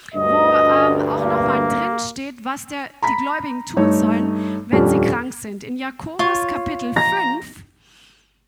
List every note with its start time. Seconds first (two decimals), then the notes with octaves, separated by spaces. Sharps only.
0.14 D2 G2 D#5
1.20 A#3
3.02 A#5 B5 B6
3.77 G2 A3 D#4 C#5
4.72 D#1 F2 G3 C#4 D4
6.19 F4 C#5
6.96 A#5 A#6